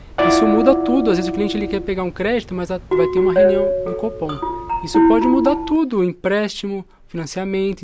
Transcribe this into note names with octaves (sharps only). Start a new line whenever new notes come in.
E4 F4 D5 F#5
F#4
F#4
C#5
A4
D#6
F4
A#5
E4
F4
A5